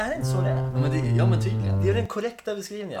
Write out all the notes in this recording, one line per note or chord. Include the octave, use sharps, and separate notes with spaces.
C3
C3
A#2
A2
G2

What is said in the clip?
Är det inte så det är? Ja men, det, ja, men tydligen. Det är den korrekta beskrivningen.